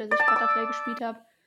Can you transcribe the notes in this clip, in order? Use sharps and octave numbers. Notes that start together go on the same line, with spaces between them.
D5
A5
E6
D6